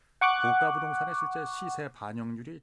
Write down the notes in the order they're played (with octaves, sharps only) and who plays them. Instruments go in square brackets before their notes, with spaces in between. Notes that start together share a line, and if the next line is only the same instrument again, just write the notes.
[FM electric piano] F#5 C#6 D6 F#6